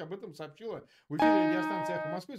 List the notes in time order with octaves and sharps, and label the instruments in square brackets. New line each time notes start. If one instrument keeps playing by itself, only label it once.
[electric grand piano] D#4 G#5